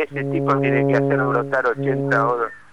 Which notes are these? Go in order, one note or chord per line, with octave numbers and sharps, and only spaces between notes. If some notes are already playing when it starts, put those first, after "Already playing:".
C#3
C#3